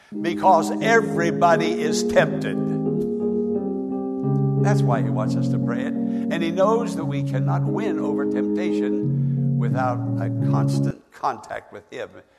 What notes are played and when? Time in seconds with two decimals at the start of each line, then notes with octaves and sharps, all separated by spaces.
0.12 G#3 D#4 G4
0.46 G#3 D#4 G4
0.81 D#3 G#3 C#4 F4 G#4
1.15 D#3 G#3 C#4 F4 G#4
1.50 G3 A#3 F4 G#4
1.84 G3 A#3 F4 G#4
2.18 D#3 G#3 C4 G4
2.52 D#3 G#3 C4 G4
2.86 G3 A#3 F4 G#4
3.20 G3 A#3 F4 G#4
3.55 G3 C4 G4
3.89 G3 C4 G4
4.23 C#3 G#3 C#4 G4
4.57 C#3 G#3 C#4 G4
4.91 C3 F3 A#3 C#4
5.26 C3 F3 A#3 C#4
5.59 G3 A#3 C#4
5.94 G3 A#3 C#4
6.29 F3 G#3 C#4
6.62 F3 G#3 C#4
6.97 C#3 G3 C#4
7.31 C#3 G3 C#4
7.65 G#3 C4 D#4 G#4
8.00 G#3 C4 D#4 G#4
8.34 G#3 D#4 G#4
8.67 G#3 D#4 G#4
9.02 C#3 F3 A#3
9.37 C#3 F3 A#3
9.70 A#2 G3 C#4
10.05 A#2 G3 C#4
10.39 C#3 G#3 C#4 F4
10.73 G#3 C#4 F4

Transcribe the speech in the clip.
Because everybody is tempted. That's why he wants us to pray it. And he knows that we cannot win over temptation without a constant contact with him